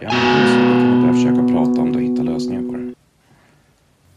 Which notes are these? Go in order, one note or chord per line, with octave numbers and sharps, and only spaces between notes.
B3 F#4 G#5